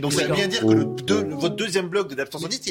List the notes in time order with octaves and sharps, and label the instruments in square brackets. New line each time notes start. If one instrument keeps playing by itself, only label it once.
[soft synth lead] F#4
[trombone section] A2
[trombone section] G2 [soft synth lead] D4
[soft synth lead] C#4
G#3